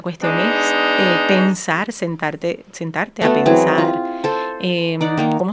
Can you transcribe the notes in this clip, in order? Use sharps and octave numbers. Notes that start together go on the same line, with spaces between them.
G#3 B3 D4 D#4
A3 B3 F#4 A4
E3 F#3 C4 G#4
F4
A4 C5
D#4 D5 F#5
D#3 A#3 D#4